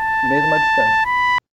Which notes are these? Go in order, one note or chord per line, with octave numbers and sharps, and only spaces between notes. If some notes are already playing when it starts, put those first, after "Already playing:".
Already playing: A5
B5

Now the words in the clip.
mesmo à distância?